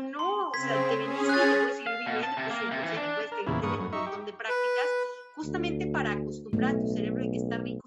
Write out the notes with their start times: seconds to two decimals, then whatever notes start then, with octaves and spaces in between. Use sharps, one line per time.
0.19 C6
0.54 C#3 C4 G#6 B6
0.97 C#4 G#4
1.29 F#6 A6
1.87 F5
2.06 B2
2.23 A5
2.37 C3
2.50 A#3
2.71 C3
2.84 E3
2.97 D4
3.32 A#4
3.47 E2 A#2 C#3 E4
3.63 G2 A#3 B4 C#6 D#6
3.78 F#2
3.93 D#4 E5 C#6
4.07 G4
4.49 B4
5.43 D2
6.53 B1 A3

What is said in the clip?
no, o sea, te viniste y te puedes seguir viviendo, puedes seguir cogiendo y puedes seguir teniendo un montón de prácticas, justamente para acostumbrar a tu cerebro de que está rico